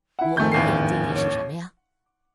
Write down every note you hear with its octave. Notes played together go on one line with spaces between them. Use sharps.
E4 F#5
F2 G#2 D#3 A3 G#5 G6
A1 D#2 C7
C#5